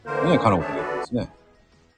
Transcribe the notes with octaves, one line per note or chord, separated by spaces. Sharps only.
D3 E3 A#3 A#4 C5
D5
D4 G#4 C#5 E5 A5
F#4 A4 B4 D5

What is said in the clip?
ね、かなこちゃんが言ってますね。